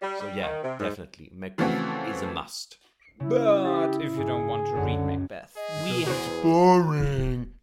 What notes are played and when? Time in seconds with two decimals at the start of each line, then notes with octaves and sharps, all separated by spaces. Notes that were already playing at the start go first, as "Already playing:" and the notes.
0.01 G3
0.20 G3
0.42 D#3
0.63 C3
0.79 G#2
1.58 C#3 E3 F3 A3 C4 F#4
3.20 C#3 E4
3.65 G4 D#6 G6 A6
4.18 G#2 G#4
4.75 C#2 F#2 D3
5.57 G#4 D#5
6.07 E2 F#4 B4 C5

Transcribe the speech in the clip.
So, yeah, definitely, Macbeth is a must. But if you don't want to read Macbeth, we It's boring.